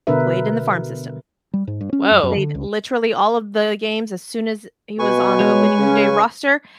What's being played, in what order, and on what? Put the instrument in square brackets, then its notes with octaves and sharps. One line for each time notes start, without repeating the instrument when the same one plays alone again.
[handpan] B2 D3 D4 A#4 B4 E5
[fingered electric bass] G3
G#2
G2
C#4
F#2
F#2
D3
C#2
[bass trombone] B2 [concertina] B4 G#5 C#6
[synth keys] G#3 C#5
[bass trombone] C#3 [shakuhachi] C#4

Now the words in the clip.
played in the farm system. whoa, Played literally all of the games as soon as he was on opening day roster